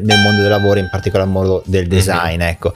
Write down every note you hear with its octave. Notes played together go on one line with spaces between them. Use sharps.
G5